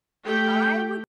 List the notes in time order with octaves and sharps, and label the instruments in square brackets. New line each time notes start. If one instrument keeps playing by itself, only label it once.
[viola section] A3 G4 G5